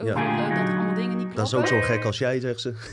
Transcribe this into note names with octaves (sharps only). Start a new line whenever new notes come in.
A#2 D3 A3 F4 G4 G#4
F#3 D#4
D#4 B4 C5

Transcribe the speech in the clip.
Ja. over eh, dat er allemaal dingen niet Dat kloppen. is ook zo'n gek als jij, zegt ze.